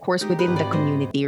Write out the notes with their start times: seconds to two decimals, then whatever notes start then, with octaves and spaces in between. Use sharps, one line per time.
0.21 G#3 D#4 G4
0.39 G4 B4
0.47 G#1
0.56 B4 D5
0.73 G#3 C5 D#5